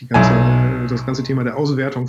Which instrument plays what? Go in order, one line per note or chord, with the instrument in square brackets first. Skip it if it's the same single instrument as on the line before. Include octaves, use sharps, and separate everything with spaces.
[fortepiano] B1 E4 G#5